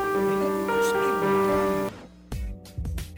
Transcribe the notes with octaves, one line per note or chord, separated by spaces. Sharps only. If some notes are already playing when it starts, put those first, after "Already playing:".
Already playing: G4
G3
D4
A#4
G4
G3
D4